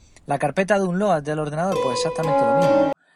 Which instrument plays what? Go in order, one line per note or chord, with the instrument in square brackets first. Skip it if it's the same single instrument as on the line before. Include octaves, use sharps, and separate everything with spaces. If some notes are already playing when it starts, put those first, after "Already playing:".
[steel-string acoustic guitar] B4 C5
[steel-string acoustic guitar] G#3 [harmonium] C#4
[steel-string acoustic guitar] D#3 D4 D#4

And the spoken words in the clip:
La carpeta de download del ordenador, pues exactamente lo mismo.